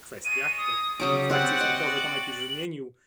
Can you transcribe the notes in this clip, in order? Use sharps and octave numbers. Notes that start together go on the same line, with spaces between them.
G#3 F4 C#5 D#7
D#6
C#3 F#3 G3 D6 D#6
C4 F#4 G4 D5 F#5
D#5
F#7